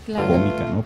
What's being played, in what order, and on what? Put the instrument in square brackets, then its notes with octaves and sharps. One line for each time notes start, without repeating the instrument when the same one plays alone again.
[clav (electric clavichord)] G2 D3 C#4 [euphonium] A3 [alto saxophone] F4 [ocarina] B4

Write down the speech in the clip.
Claro. cómica, ¿no?